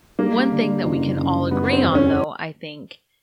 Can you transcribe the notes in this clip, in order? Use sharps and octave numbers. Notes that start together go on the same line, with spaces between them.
G3 A#3
D3
F#1
F#2
G3 B3
C4
E2
C#4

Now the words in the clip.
One thing that we can all agree on, though, I think,